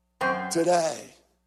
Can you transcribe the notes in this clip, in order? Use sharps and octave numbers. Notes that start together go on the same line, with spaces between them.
F#2 C4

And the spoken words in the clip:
today